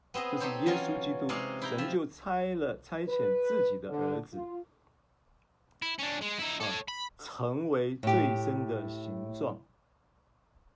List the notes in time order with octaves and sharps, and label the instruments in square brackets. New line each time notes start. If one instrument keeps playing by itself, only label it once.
[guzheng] B3 C4 G#4 D#5
C4 D#4 G4 A4 C5 C#5
E3 F#3 C#4 F4 G#5
C3 G#3 D#4 C#5 D5 F5
E4 G5 A#5
F3 E5
[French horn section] B4
D3
F4
[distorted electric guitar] E4
C#4 D4
G#3
D#4 E4
A4 C#5
B5
[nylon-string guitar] A2 G4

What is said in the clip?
就是耶稣基督，神就差了差遣自己的儿子。啊，成为最深的形状。